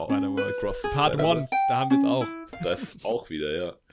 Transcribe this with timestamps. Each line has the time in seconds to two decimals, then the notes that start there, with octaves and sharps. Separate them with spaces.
0.10 C#4
0.37 B4
0.84 G#4
1.19 E5
1.52 G5
1.90 C#4
2.21 E4
2.53 F5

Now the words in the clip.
Spider-Verse. Across Part 1, Spider-Verse. da haben wir es auch. Das ist auch wieder, ja.